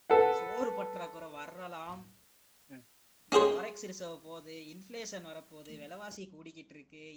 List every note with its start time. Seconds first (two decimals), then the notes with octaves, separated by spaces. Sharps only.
0.10 A4 B4 F#5
3.32 C#4 F#4 G#4 C5 C#5